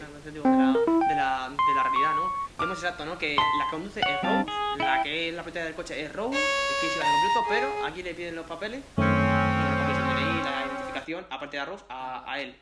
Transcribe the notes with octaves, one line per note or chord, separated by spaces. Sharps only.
C4
A#4
E4
G5
C6
C#6
D6 F6
A5 C6 B6
C#5 F#5
G3 C4 F5 A5
G#4
E4 G5
C#5
A#5
G#4
F#2 D#3 A3 C4 C#4